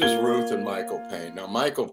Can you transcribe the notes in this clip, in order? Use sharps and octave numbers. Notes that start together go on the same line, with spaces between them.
A#3 F4 G#6 G7